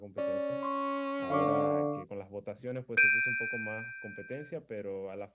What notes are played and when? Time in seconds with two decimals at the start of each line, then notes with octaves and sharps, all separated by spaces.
0.18 C#4 D5
0.63 C6 C#6
1.30 D3 F5 C#6 D6
2.97 G6 D7 D#7